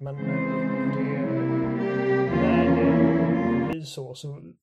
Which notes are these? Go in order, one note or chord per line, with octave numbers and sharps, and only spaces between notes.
C#3 E3 G#3 C4 C5
C3 G3 A#3 E4
G4
E2 C#3 F3 A#3 C#4 F4
E4
F2 C#3 G3 A#3 F4